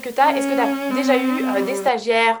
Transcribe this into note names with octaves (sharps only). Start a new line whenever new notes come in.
C#4
C4
G3